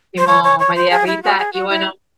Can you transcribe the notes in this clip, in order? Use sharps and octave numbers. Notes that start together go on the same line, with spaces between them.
C5
C#5
C#5
C#5
C5
G#4
E4
F#4
G#4
F#4
E4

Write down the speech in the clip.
María Rita, y bueno,